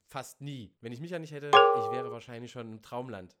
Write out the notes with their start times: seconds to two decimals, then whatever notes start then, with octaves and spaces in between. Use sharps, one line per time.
1.53 G#4 A#4 C#5 G5 A5 C6 D6